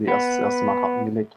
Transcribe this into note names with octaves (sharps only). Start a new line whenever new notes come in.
B3